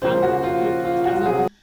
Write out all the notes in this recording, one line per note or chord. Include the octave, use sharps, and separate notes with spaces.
C#3 F3 A#3 C5
F#4
F4
F4
F#4
F#4
C3 F#3 C4 G#4